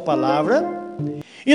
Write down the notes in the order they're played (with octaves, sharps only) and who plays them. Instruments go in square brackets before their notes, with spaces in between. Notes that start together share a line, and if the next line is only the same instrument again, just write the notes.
[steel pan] D#4
C5
G#3
F4
D3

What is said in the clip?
palavra e